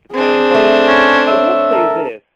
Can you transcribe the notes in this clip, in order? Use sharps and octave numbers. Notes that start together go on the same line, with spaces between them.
C4 D4 G#4
A3
C#4
C#5 E5
A4 A#4